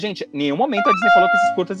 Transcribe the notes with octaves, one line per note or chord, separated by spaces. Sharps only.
F5
D6
E6
F5